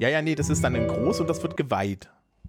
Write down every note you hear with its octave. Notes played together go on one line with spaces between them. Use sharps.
G4
E2 G2 C3 D#3 E3
C#7
E4 G4 B4 C#5 D5
C#6
F3